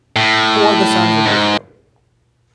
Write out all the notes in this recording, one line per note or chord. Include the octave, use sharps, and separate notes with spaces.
A2
G#2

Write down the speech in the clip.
for the sons of Israel.